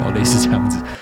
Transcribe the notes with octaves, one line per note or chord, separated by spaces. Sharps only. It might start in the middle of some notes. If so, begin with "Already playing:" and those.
Already playing: B1 B2
B1 B2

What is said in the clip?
哦，类似这样子。